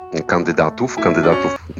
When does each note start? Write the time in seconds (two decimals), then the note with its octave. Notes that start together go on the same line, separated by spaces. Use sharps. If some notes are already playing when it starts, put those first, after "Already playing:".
Already playing: F#4
0.11 B2
0.28 B2
0.45 A3
0.62 A3
0.79 B2
0.97 A3 E4
1.15 F#3
1.23 D4
1.32 B2 C#4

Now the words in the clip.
kandydatów, kandydatów